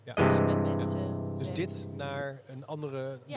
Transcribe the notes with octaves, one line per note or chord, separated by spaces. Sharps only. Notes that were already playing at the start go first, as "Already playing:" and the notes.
G2 C3 E3 G#3 D#5